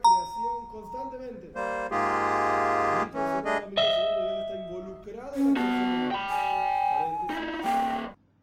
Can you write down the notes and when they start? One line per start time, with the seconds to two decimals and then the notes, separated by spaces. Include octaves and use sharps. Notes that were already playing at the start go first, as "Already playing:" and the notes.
0.04 A#5
1.55 G3 A#3 C5
1.91 G#2 G#3 A#3 F4 G4 G#4
3.13 E3 C#4
3.45 G3 A3 D4 G#4 D#5
3.77 D#5 E5
5.35 C#4
5.56 B3 F#4 A5
6.11 G5 B5
6.30 G#5
7.30 D#4 E4
7.64 G3 A#3 G5